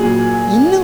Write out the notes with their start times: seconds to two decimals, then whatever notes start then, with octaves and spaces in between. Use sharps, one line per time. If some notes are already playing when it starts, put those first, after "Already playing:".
Already playing: A#2 F#3 G#4